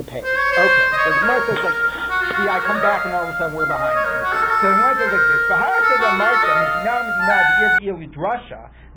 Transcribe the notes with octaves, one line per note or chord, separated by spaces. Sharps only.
C5
C#5
C5
D#5
C#5
C#5
A#4
F#4
F4
F#4
F#4
A#4
C#5
D#5
F5
F5
D#5
D#5
C#5
A#4
F#4
A4
A#4
A4
C5
A#4
A#4
A4
F#4
F4
A4
D#5
F5
A5
F#5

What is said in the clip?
the page. Okay, so the Gemara says like this. See, I come back and all of a sudden we're behind again. So the Gemara says like this. Marta, Medina, Medina, V'ir, V'ir, Vidrasha.